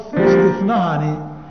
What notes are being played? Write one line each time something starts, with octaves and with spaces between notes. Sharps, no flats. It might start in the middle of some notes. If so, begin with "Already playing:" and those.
F3 G3 A#3 D4 G4